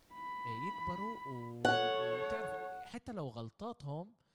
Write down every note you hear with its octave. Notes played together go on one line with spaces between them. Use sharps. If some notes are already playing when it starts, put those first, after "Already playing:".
B5
A4 C#5 F#5